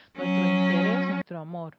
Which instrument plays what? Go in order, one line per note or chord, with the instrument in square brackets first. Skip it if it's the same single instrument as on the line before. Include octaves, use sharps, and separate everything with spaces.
[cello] F#3 C#4